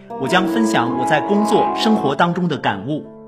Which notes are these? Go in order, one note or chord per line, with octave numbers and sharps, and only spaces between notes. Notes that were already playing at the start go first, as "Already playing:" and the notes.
A#3
E4
A2
A#4
G#5
C#4
A#4
G#3
G#4
F#4
C5
A3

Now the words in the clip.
我将分享我在工作生活当中的感悟。